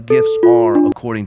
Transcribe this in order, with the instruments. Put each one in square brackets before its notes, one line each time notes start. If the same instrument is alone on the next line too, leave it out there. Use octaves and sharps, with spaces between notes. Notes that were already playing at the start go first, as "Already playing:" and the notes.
[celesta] A4
F4
D4